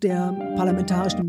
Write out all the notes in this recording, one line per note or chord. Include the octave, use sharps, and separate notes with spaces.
G3 G5
G4
D4 F5
G3
F2 D5
D#4 D#5
A#3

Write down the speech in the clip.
der parlamentarischen